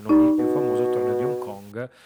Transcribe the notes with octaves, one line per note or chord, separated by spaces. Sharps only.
G3 D#4
B2